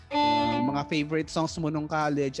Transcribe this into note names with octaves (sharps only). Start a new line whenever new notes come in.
D4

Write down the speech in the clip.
yung mga favorite songs mo nung college.